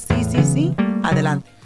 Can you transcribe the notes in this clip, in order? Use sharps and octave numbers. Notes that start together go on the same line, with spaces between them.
E2 A2
C#3 E3 F#3 B3
G3 A3 A#3
C#3 F#3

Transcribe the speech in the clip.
sí, sí, sí, adelante.